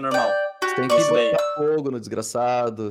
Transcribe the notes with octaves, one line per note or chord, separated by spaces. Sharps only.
D5 G5
F#4 G4
D5 C#6
E6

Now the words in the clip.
normal? Você tem que nesse botar daí. fogo no desgraçado.